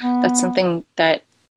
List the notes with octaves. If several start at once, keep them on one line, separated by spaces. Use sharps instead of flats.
B3